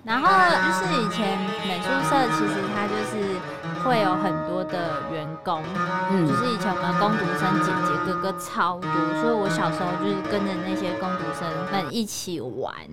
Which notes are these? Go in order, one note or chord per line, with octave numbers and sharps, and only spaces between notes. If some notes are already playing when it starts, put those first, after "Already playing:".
G#3
F#3
G3
F#3
E3
F3
G#3
A3
G#3
A3
G#3
F#3
D#3
D3
D#3
D3
C3
B2
A#2
B2
G2
C#3
D3
E3
F3
D#3
D3
C#3
A#2
B2
F3
F#3
F3
G3
F#3
F3
F#3
F3
E3
D3
D3
D#3
F3
F#3
F3
D#3
E3
D#3
D3
D#3
D3
D#3
A#2
A2
G#2
G#2
A2
A2
C#3
D3
C#3
D3
D3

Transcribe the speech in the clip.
然后就是以前美术社其实它就是会有很多的员工。嗯，就是以前我们工读生姐姐哥哥超多，所以我小时候就是跟着那些工读生们一起玩。